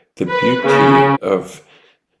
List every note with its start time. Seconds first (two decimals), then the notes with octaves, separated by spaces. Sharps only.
0.29 B4
0.63 C#3